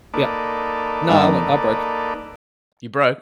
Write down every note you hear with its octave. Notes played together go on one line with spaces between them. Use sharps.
A#3 D#4 A4 B4 D5